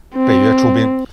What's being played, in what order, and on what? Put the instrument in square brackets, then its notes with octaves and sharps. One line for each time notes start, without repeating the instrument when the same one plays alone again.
[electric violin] C4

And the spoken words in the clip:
北约出兵。